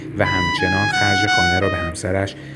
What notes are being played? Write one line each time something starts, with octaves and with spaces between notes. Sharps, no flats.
B5
G#5
F#5
F#5
D#5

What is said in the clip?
و همچنان خرج خانه را به همسرش